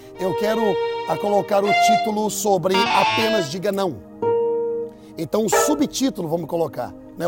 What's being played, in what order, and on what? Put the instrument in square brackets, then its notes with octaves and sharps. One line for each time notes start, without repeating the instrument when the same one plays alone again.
[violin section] A#4
F5
[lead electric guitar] A#3
F#4 A4
E4 A4
E4
[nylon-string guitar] A#4
[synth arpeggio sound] G#4 A#4 D5 E5 A5 E6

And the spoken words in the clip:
eu quero a colocar o título sobre apenas diga não. Então, o subtítulo, vamos colocar, né?